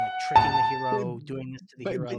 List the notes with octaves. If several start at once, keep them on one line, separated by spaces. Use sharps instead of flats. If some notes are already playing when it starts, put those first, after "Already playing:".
Already playing: F#5
A5